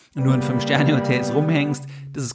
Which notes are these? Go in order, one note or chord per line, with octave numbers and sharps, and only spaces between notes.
C#3 G3 A#3 B3 B5